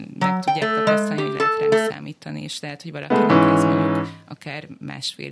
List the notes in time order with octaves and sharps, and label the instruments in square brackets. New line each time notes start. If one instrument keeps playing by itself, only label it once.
[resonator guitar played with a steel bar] F#3
G5
A3
G#3
G4
A4
A3
[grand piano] G#3 A3 B3
G#2 E3 C#4